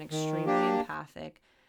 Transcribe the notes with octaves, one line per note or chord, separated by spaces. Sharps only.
D#3
A#3 D4 G4